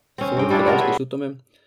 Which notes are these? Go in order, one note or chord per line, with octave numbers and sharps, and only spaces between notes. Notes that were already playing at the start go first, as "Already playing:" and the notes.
C4 C#4
G2 G5
G3 D4 E4 F4
B3 A#4 C#5 F#5
G#4 B4 E5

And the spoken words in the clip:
þól fyrir allski sjútumum,